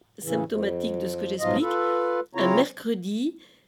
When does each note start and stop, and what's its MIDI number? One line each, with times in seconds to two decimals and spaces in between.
0.23 0.44 45
0.23 0.44 49
0.23 0.44 52
0.47 1.34 41
1.40 1.57 44
1.40 1.57 47
1.40 1.57 53
1.40 1.57 54
1.40 1.57 65
1.40 1.57 75
1.61 2.20 65
1.61 2.20 69
1.61 2.20 71
2.35 2.61 49
2.35 2.61 60
2.35 2.61 64
2.35 2.61 65
2.35 2.61 73
2.35 2.61 82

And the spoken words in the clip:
symptomatique de ce que j'explique. Un mercredi,